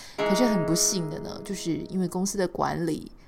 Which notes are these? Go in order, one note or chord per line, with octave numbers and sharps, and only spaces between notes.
E3 G#3 D#4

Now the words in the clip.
可是很不幸的呢，就是因为公司的管理